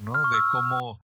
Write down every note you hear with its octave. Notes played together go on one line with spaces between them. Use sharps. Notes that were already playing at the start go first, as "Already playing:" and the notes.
F6
C#6
E6